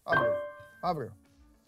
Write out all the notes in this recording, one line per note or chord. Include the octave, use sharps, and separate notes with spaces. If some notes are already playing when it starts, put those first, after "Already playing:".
D5 C6 G6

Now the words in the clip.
Αύριο. Αύριο.